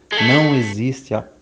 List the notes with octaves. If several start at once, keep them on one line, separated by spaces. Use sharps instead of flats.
G#3
A3